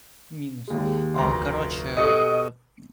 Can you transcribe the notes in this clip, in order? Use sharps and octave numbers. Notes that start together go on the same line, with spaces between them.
D#2 G#3
F1 D2 A#5 C6
G4 A4 D#5 C#6 E6 C#7